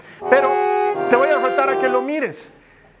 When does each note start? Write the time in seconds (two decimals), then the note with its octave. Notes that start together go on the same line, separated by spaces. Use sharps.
0.21 E2 B2 F#4 G#4
0.93 E2 C3 D#3 F4 G4
1.64 F#2 D#3 F4 G4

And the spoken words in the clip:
Pero te voy a retar a que lo mires.